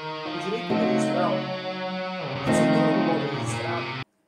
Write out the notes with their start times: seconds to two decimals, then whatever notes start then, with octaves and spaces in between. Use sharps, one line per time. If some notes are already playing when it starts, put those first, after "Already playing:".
Already playing: D#3
0.25 F3
0.69 C#3 F#3 A3 C4 D#4 F#4
2.26 C3
2.35 C#3
2.45 D#3 F3 A3 C4 D#4
2.90 C#3
3.33 A#2
3.48 A#2
3.77 C3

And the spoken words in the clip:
o direito registral, você ter um imóvel registrado,